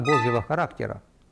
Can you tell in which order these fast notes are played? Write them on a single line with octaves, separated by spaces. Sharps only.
D#6 B6 A5